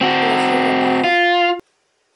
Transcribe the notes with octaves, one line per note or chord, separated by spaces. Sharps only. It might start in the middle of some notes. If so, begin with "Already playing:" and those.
C4 F#4
F4